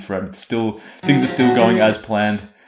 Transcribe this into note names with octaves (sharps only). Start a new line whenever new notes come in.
D#3 F#3
F3 G#3 C4 C#4 F4
A#2 C#4 F#4 A5
F#3 A#3
D2 E3 F3 B3 C4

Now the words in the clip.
Fred, still things are still going as planned.